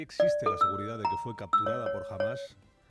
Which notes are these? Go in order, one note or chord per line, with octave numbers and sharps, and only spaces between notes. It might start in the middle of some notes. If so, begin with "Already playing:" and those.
D5
A4
E6
A#5
E6
C#5
C#5
C#5